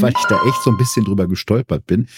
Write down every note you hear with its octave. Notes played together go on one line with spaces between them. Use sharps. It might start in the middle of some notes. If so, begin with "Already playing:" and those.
B5
F6
C6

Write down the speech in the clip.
weil ich da echt so ein bisschen drüber gestolpert bin.